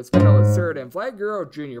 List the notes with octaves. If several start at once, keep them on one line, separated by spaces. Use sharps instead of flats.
F#2
G#2